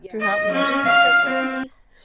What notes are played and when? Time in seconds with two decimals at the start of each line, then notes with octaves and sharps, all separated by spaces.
0.20 D#5
0.52 C#4
0.85 F5
1.26 C4